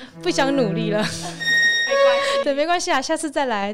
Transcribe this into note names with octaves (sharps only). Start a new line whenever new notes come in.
E3
A#6
C#5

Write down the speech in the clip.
不想努力了。没关系，对，没关系啊，下次再来。